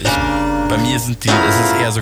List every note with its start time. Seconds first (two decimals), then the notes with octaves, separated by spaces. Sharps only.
0.05 G2 C#3 A#3 D4
1.27 C#3 A3 B3 E4 F4 A#4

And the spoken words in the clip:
ich bei mir sind die, es ist eher so